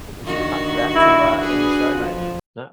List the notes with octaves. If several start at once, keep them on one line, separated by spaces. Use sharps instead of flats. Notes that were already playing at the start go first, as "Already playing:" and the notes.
G2 D#3 F#4
E4
D4 F#4 G#4 B4
F2 F3